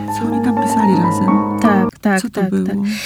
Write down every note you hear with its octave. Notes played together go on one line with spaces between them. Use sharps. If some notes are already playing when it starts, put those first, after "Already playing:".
Already playing: G#2 G#5
A5
A#3
G#5
C#4 A5
A5
A#5
G#2
B5
G#2 C#6
A#3 D6